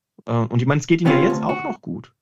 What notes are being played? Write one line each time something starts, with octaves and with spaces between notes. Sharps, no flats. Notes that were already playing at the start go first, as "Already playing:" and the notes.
E2 C3 B3 C#4 F4
D2
F#4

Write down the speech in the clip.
Äh, und ich meine, es geht ihnen ja jetzt auch noch gut.